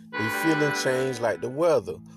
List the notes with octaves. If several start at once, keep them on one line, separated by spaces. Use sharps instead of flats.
D2 B4
G3
D3
B3